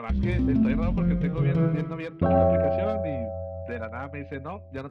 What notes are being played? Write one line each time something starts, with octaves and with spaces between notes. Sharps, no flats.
C2
A#2
C4
A3
F1
F#1
F3
D#3
C#3
E3
F2 C#5 E5 G5